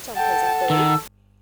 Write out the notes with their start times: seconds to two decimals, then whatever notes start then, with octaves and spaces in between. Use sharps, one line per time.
0.15 A4 F#5 G5 A5
0.70 D#3 E6